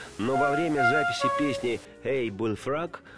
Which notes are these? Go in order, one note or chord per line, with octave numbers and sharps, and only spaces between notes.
F5
F5
C#5